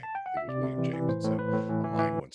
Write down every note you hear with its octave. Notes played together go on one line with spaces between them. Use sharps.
A5
G5
F#5
E5
C3 D5
C3
E3
E3
A2 C5
A2
A2 B4
A2
E3
E3
E3